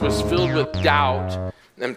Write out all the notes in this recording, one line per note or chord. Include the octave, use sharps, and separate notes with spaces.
D2 G#2 G#3
C3 D#4
F#2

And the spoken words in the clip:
was filled with doubt and